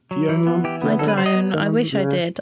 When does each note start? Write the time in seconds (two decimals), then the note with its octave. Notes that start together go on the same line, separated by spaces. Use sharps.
0.11 F#3
0.29 E3
0.47 B3
0.64 E3 G4
0.82 B3
0.99 F#3 A4
1.08 B4
1.18 F#3 C5
1.26 D#5
1.35 B3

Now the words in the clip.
Do you own one? Do you I don't. I wish I did.